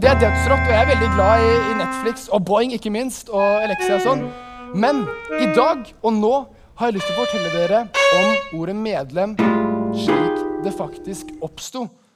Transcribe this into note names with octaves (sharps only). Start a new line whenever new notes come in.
E2 A#2 C4
G#5
F#4
D3
B3
G#4
A#4
D#4
D5
C#5
A2 G3 G#3 F4
D#4 F4 G4 G#4 B4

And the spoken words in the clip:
det er dødsrått, og jeg er veldig glad i Netflix og Boeing ikke minst, og Elexia og sånn. Men i dag og nå har jeg lyst til å fortelle dere om ordet medlem slik det faktisk oppsto.